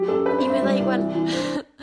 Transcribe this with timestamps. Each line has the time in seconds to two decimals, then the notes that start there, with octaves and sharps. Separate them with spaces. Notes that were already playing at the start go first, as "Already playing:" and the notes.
Already playing: F#3 G4
0.08 F#2 A4
0.26 D4 B4
0.38 C5
0.44 G2
0.50 E5
0.62 G3 D5
0.80 C2
0.98 E3
1.14 E3
1.32 D4 C5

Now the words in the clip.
Y me da igual.